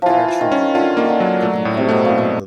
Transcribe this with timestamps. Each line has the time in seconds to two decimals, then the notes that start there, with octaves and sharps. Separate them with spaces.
0.02 E3 F3 F4
0.28 F4
0.41 D#3
0.52 C#4
0.75 D3 F4
0.97 D#3 A#3
1.09 D3
1.20 F#3
1.42 A3
1.65 A2
1.77 C3
1.89 B2 A3
2.05 A#2
2.10 A2
2.18 B2